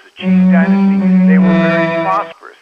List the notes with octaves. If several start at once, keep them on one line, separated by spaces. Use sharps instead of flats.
F#3
G3
F#3
E3